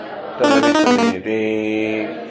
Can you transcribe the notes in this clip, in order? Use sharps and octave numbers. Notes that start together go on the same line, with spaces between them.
D4
C#4
D4
D#4
B3
A#3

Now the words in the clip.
तदभिसमेते